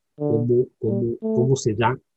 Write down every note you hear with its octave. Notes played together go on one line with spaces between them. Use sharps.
D3
G3
A3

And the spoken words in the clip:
cómo, cómo, cómo se da